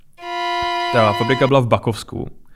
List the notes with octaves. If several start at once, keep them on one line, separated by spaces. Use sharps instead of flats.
F4 B5